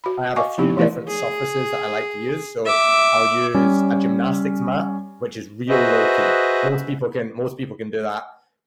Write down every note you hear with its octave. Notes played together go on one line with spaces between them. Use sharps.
F#4 B5
D#5 F5 G#5 C#6 D6
F3 B3 D#4 E4 G4
E3 A3 E4 A#4 D5
G#4
E5 D6
G3 C#4
F#4 G#4 B4 C5 D#5 E5